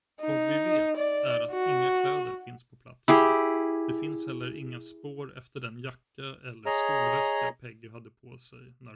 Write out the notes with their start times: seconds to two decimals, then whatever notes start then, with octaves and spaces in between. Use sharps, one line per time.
0.20 D#4
0.97 D5
1.53 F#4
3.08 E4 G4 G#4
6.66 G#4 C#5 D#5 A#5